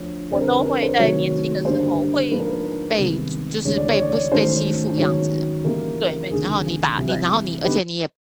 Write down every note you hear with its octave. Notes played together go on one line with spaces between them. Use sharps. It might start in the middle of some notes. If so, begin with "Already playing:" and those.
Already playing: D2 D3 F3 C#5
F2 D3 G3 C4 C5
A#4
B4
A#4
C5
C3 D#3 F#3 A3 C#5
G2 D3 G3 A#3 C5
G#2 F3 A#3 D4 B4
A#4
B4
C2 C3 D#3 G#3 B3
D2 C3 E3 G#3 C#4 C#5
D5
C#5
D5
C#5
G#2 D#3 F#3 A3 C#4 C5
G#2 D#3 F#3 B3 C#5
C#3 E3 G3 A#3 D#4 A#4
D2 C3 D#3 G#4
C2 C3 E3
D3 G3 B3 D#4 G4